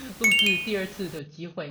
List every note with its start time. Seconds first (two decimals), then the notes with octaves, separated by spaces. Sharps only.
0.24 C#7
0.32 F7
0.39 G7
0.46 D#7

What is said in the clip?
录制第二次的机会。